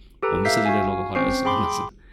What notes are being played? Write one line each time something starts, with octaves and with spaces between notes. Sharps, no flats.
G4 A4 B4 A#5
E5 F5 E6 G6 B6
F#4 F5 G#5
C4 C#4 C5 C#6 C7
G#4 G5 B5 C6 D6